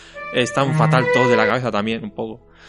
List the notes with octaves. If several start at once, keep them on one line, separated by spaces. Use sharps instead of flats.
D5
D#3
B4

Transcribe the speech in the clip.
Están fatal todos de la cabeza también, un poco.